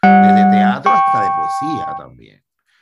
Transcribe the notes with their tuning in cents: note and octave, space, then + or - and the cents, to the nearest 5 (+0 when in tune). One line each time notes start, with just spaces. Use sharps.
G3 +0 F#5 -15
G5 +0 C#6 -10